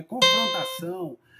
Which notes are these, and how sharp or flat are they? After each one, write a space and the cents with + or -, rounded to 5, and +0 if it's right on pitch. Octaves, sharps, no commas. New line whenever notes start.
C5 -5